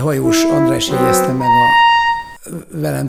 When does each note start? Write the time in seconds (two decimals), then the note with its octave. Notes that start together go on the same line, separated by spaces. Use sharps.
0.24 E4
0.89 F#3 B3 C4
1.42 A#5